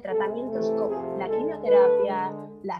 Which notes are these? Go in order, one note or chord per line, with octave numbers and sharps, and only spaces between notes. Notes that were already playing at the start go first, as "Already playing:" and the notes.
C3 G#3 A4
C3 E3 A3
C3 F3 A3 G#4
D3 G#3 A4
D3 A3 B4
D3 G#3